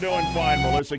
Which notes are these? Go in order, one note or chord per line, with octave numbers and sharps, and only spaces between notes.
C2 C3 F3 G#5
F#5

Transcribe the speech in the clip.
doing fine, Melissa.